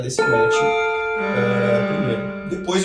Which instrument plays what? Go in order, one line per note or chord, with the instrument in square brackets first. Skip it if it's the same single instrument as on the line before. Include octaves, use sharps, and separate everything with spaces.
[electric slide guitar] A4 A5 [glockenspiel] F6 D#7
[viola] F5 [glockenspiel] D#6 D7
[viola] G3 G#3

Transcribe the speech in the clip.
desse match ah, primeiro. Depois